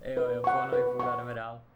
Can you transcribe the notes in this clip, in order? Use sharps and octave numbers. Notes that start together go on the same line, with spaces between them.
B4
F#5 C#6
B4
F#5 C#6